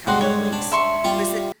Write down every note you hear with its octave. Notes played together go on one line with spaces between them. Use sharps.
G#2 G3 F#4 F#5 C6
C#5
D4
E5 C6 C#6
G3 F4